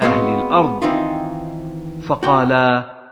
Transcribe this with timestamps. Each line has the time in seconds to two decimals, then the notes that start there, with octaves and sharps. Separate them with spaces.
0.02 G#3 B3 C4 F#4 F5
0.82 D#3 E3 C4 D#4 F4
2.23 F#4 G5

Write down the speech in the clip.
أهل الأرض. فقالا